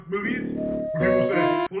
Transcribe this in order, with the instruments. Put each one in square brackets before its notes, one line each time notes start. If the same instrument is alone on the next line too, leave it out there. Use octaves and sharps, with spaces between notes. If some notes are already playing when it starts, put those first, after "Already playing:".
[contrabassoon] D1
[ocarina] D#5
[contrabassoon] B2 [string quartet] C#5
[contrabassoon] D#3 [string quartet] E4 F4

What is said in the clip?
movies. Where people say, "Well,